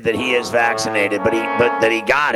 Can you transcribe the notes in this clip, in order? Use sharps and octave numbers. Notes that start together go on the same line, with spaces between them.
A#1 F2 G#2 B2 A3
A2
A3 A#3 C4 C#4